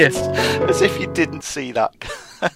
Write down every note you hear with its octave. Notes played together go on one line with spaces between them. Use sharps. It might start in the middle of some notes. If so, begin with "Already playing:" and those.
Already playing: E2 F#3
F#1 C#5 E5
B2 A4 C#5
E3 G#4 B4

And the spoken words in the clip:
Yes. As if you didn't see that.